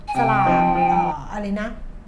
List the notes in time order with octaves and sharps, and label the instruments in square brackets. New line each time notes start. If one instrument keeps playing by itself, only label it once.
[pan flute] G#5
[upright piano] C3 [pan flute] G5
[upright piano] F3 C4 D#4
F3